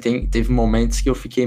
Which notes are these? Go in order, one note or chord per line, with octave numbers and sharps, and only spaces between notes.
F#1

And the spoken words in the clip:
tem, teve momentos que eu fiquei